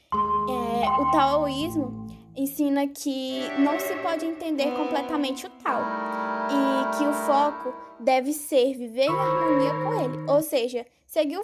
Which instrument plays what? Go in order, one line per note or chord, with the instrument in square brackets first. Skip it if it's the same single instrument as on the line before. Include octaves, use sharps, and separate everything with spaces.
[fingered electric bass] D#2 G#3 [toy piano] C6
[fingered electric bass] D#2 [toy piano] G5 C6
[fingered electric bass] A1
[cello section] D4 F#4 G4 C#5 E5
[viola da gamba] B3 C4 E4
[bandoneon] G3 A3 D#4 E4 A#4
[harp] D#3 [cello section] A#4 C5 C#5 [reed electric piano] B5 C#6 E6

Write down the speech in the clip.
É, o taoísmo ensina que não se pode entender completamente o tal e que o foco deve ser viver em harmonia com ele, ou seja, seguir o